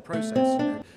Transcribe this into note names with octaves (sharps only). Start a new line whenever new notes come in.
A3
C4
D4